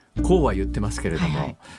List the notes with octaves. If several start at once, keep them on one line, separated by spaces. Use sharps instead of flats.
F1 A#1 A2 D4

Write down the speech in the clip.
こうは言ってますけれども、はいはい、